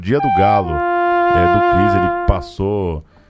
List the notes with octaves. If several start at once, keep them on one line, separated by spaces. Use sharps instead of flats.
G5
F4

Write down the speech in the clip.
Dia do Galo. É, do Chris, ele passou